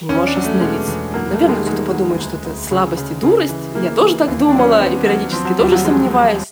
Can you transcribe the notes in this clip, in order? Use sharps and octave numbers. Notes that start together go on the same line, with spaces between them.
E2 C#4
D4
F#3
A3
B2 G#3
E2
F#3 A#3
A3
D#3 G3
G#3
D#3 G#3
F#3
D2
D2
C#3
C#3
C#3
E3
E3 A#3
E3
D#2
D4
F#3
C#4
C4
D#2 B3
F#3
F3 C4
F#3
D#2 G3
F#3
F3 G#3
F3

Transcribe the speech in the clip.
и не можешь остановиться. Наверное, кто-то подумает, что это слабость и дурость. Я тоже так думала и периодически тоже сомневаюсь,